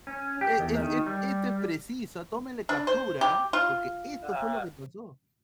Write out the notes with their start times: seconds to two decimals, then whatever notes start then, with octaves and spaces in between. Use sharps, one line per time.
0.07 C#4
0.41 G4
0.59 E2
0.82 D#3
1.06 G3
2.69 D4
2.87 C5
3.21 G4
3.53 F4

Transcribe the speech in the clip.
Eh, es- Totalmente. es- esto es preciso. Tómenle captura. ¿ah? Porque esto fue Ah. lo que pasó.